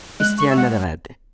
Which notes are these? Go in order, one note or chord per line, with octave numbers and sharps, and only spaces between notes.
G#3 F#6
C#6
E5
G#3 F#5